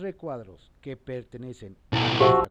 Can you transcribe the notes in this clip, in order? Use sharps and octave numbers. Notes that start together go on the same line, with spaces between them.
B1 A2 E4
F3 F#4 G4 E5